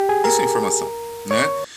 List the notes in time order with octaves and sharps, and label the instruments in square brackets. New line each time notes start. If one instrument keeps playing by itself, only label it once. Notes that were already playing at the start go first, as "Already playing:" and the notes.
Already playing: [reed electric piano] G4 G5
G#4 G#5
A#4 A#5
C#5 C#6